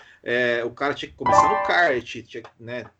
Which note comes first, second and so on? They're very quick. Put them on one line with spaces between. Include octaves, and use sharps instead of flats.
B5 G5 D5 A5 C6